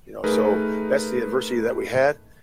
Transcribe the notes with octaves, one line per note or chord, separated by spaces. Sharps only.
A3 D#4 G#4 A#4 B4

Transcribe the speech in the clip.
You know, so that's the adversity that we had,